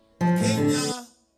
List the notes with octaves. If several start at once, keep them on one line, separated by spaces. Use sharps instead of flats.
F3
A2
D3